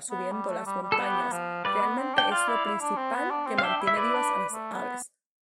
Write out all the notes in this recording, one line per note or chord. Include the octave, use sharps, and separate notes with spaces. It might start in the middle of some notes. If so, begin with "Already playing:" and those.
B3
G3
A3
G3
G3
A4
B3 G4 B4
F3
G3 B4 D5
B3
C4
D4 G5
F4 D5 F5
E4
E4
D4
C4
B3
D4
C4
F5
D4 E5 G5
E4
E5
E4 B4 D5
D4
A3
B3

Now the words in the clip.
subiendo las montañas realmente es lo principal que mantiene vivas a las aves,